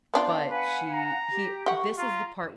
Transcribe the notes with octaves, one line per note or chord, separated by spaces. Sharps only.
B3 D4 F4 C5
B4 F5 F#5 G#5
A#5
G4
G4 F#5 C#6
F4 A#5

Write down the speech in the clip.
but she he this is the part